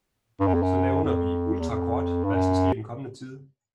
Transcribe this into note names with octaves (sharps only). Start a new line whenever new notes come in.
G2
F#2
F2
F#2
F2
E2
F2
G2
F#2